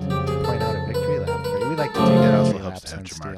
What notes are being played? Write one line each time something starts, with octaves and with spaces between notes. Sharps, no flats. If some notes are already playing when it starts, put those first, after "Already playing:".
Already playing: F2 C#3 F#3
G4
G#4
A4
A4
B4
A#4
B4
A#4
A4
F#2 C#3 F3 A3 G4
F4